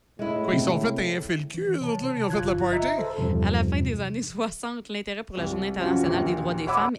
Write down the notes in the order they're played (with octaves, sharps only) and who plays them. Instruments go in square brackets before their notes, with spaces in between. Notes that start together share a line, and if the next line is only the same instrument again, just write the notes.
[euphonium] A2 [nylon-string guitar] G#3 E4
[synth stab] C3
[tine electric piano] E3
C3 C#5 A5
G1 F4 F#6 G#6
D#5 E5 A#5
A4 C5
E2 G2 C3 F3 G3
[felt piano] C2
F3 C#4 F4 F#4
A#1 D#2 A#2
C#5 F#5 B5 D6 E6